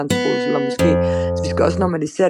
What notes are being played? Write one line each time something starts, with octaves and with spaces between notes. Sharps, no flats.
B3
F2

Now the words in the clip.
en trussel, og måske, så vi skal også normalisere